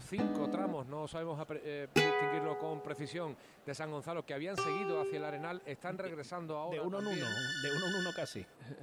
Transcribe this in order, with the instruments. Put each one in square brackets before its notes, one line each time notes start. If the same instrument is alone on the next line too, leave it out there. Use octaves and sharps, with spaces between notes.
[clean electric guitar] G#3 B3 D4 D#4
[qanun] G#4 B4 F#5
[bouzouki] G4
[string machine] F#6 A6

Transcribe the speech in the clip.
cinco tramos, no sabemos eh, distinguirlo con precisión, de San Gonzalo, que habían seguido hacia el Arenal, están regresando ahora. de uno en también. uno, de uno en uno casi.